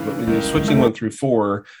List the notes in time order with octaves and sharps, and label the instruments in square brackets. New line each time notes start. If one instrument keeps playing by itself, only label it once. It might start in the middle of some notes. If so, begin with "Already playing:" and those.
Already playing: [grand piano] C#3 E3
[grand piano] D#3 [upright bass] G#3
[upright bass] G#3
A3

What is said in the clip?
But when you're switching one through four,